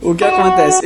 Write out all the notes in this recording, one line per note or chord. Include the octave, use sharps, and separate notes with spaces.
F#4